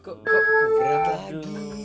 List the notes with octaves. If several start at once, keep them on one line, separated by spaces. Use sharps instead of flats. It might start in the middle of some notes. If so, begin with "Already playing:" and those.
A4 G#6
G5